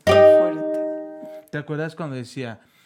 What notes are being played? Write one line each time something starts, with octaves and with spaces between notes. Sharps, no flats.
D#4 G4 D#5